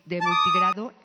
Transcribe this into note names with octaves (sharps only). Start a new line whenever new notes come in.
A5
D6
D#6